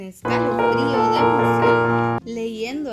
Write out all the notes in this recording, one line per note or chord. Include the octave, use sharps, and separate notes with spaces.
A#2 B4
A#2
A#4
A#2
A#2 A4
A#2 A#4
A#2 A#4
A#2 A#4
A#2